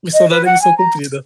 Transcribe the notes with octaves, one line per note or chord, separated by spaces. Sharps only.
D#5
B4
F#5
G#5
A#5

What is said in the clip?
Missão dada é missão cumprida.